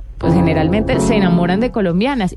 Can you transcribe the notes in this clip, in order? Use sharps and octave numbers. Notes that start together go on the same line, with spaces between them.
F2 C#3 E3
C#3 F#3 A3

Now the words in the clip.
pues generalmente se enamoran de colombianas.